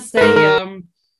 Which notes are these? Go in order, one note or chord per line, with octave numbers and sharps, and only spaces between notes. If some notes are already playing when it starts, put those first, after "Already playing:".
B4
G#2 A#4
D#3 A#4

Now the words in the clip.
say um